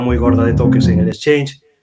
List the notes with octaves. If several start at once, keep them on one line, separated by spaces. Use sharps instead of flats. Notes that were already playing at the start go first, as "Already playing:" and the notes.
D2
G2 C4
A1 D2 G2
C3 A3 C4
F2 B2 F3 G3